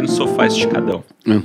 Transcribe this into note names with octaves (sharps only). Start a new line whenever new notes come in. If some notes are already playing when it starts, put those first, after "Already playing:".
Already playing: A2 D#4 E4
F3 F4
G4
A2 A4
A#4
F3